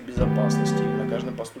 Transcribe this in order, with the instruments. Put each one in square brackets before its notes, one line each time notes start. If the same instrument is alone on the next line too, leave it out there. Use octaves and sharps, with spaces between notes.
[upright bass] D#3 A3 [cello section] F#3 B3 G4